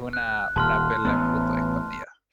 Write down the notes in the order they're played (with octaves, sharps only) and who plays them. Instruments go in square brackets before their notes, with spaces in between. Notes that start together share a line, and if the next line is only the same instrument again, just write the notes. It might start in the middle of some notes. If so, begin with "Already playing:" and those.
[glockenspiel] F#6
[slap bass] D#1 [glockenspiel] A5 C6 F6
[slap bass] A1 B3